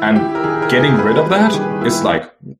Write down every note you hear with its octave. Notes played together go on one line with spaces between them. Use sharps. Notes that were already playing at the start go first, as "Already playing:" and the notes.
Already playing: D#3 E4
D#4 G4
A#4
D#3 G#4
A#4
D#3
G#4
A#3 B4
B4
G3
G#4
D#3 G4
A#3 E4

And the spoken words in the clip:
and getting rid of that is like